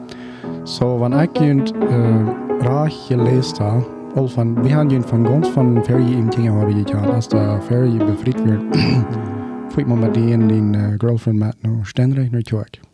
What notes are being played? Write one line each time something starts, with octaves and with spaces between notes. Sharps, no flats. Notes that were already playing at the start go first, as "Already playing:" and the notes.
Already playing: B1 B2
E2 B2
C#4
B3
A3
A3
C#2 B2 G#3
A3
F#4
G#4
E2 D#3 A4
F#1 E2 B2
G#4
F#4
A4
G#4
C#2 B2 E4
F#4
G#4
C#4
C#4
B3
A1 A2 E3 C#4
D#4
A3
C#2 B2
A3
B1 B2 G#3
A3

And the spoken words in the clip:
Zo, wanneer ik je uh, raar gelezen heb, al van, we gaan je van ganz van ferie in dingen horen je gehad, als de ferie bevrijd werd, voel ik me met die en die uh, girlfriend met nou ständig naar terug.